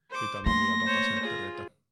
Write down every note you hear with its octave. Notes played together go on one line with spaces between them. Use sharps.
C5 D6
A3 A#3 C6 A#6
C5 C#5
F4 G#4